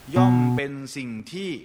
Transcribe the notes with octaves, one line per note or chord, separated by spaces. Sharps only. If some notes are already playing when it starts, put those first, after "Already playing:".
B2